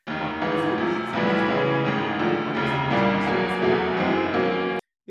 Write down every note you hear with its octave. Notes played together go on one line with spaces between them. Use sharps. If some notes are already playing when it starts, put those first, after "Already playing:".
F1 D#2 D#3
A1 G#2 E3
D2 C3 F3
B1 A2 E3 G3
C#3 E3 G#3 C#4
A1 G#2 D#3
D2 D3 F3
F1 D#2 C#3
C2 A#2 G3 A#3 D4
E2 B2 F#3 A#3
F1 E2 B2 F#3 A3
F#2 D#3 G#3 C4 E4
B2 F#3 A#3 C#4